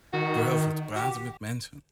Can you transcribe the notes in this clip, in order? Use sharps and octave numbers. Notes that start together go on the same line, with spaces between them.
D#3 F#4
F#4
G4